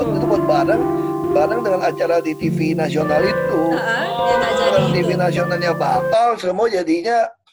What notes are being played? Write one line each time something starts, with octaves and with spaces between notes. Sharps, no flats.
D4
D3 G3 E4
F4
E4
F4
G4
F4
F4
G4
F4
D3 F3 A3
D5
C5
B4
C5
C5
B4
C5
D3 F3 A3
D5
C5